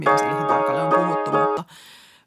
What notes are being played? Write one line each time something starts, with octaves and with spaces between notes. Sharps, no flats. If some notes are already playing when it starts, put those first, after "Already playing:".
D#4 G#4 C#5 F5
D#4 G#4 C#5 F5
D#4 G#4 C#5 F5
D#4 G#4 C#5 F5